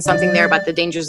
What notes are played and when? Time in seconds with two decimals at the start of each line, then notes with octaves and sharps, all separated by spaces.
0.05 D3 D5
0.11 D#3
0.16 F3
0.25 F#3
0.35 G#3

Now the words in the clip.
something there about the dangers